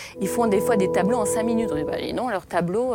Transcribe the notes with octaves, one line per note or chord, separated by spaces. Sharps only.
E2 B2 E3 A4 B4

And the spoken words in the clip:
ils font des fois des tableaux en cinq minutes. On dit, bah, non, leur tableau.